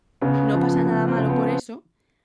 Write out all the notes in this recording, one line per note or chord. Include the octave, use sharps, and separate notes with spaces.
C#3 B3
F3
C#3 B3
C4
C#3
B3